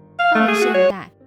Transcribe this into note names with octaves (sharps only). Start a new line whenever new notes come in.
F5
A3
G#4
F#4
C#5